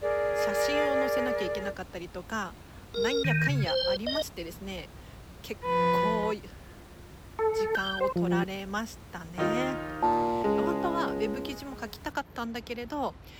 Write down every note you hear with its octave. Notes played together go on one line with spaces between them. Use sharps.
G#4 A#4 D5
A#4
D#3
C#3
C5
D#5
F3 B4
A4
G6
C5
F3
D#2 D#4 F4
A#2 A5
C#2 G#3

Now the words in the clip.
写真を載せなきゃいけなかったりとかなんやかんやありましてですね結構時間を取られましたね。本当は web 記事も書きたかったんだけれど